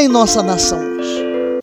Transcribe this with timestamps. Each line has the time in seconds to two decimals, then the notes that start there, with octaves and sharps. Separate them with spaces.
0.10 F4 A4 C6
0.28 D4 F5
0.45 F4 A4
0.63 C4
0.81 F4 A4
0.99 C4 D5
1.10 D5
1.16 F4 A4 C5
1.34 C4 B4